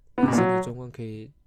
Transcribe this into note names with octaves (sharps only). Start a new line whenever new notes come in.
B3
C3
B2
A#2
F#3